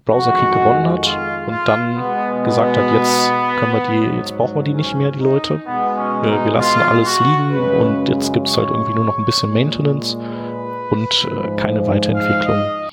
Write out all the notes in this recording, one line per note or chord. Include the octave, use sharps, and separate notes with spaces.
F2 D#3 G#3 F#4
F4
F4
B2 G#3 B3
B3
G#2 F#3
C#4
D#4
B2 G#3 B3
C#4
D#4
F4
F#4
F#2 C#3 G#3 B4
C#5
A#2 G#3
B4
G#2 F3 G#3
F5
D#5